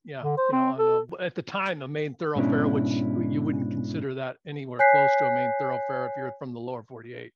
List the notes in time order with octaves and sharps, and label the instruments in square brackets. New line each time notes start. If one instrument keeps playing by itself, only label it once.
[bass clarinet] D3
C5
C4
A4
[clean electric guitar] G#2 B2 C#4 D4 E4
[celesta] C#5 G#5 F#6 G6 B6 C7